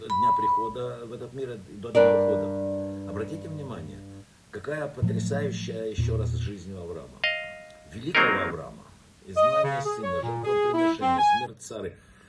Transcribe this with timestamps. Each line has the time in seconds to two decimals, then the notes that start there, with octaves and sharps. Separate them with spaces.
0.10 B5
1.95 G2 D4 A#4 D5
5.02 A2 F3 F#3 A3
5.98 E2 A#2
7.24 D#5 F5
8.15 F#3 A#3 C4 D#4 G#4 A#4
9.37 D#5
9.64 C#3
9.86 G#4
10.03 C#5
10.23 A#2
10.44 G#4
10.74 E4
11.01 C4
11.18 G#5